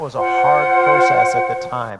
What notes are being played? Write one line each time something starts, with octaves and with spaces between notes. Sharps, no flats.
F4 C5 F#5 C6